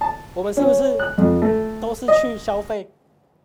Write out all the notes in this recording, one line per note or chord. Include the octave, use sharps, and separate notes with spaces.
A5
C#4
F#6
F2
A3
D#5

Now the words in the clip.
我们是不是都是去消费，